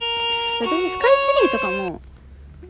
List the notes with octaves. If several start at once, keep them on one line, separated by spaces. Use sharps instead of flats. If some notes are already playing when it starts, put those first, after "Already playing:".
Already playing: A#4
F#4
C#5
C5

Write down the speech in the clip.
私スカイツリーとかも